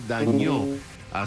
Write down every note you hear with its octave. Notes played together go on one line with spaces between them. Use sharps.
D3
A#2
C#3
G#2
C#3